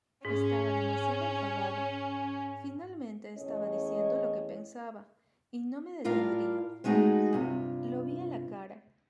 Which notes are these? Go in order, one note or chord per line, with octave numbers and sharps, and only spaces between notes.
G#2 C#4
E2 A2 C#4 C#5 D#5
A2 F4 A#4 D5 F5
G#3 A3 D#4 F#4 G#4
G2 C3 F4